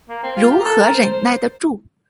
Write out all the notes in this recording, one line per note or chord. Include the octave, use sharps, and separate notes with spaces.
A#3
C4
F4
G4
A#4
A4
A#4
C5
C5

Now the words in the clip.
如何忍耐得住？